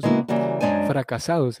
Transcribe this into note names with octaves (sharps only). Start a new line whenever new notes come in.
G#3 A#3 B3 E4 F#4
C#3 E3 G3 A#3 F#4
F#2 F#3 G#3 D4 C5 G#5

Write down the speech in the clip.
son fracasados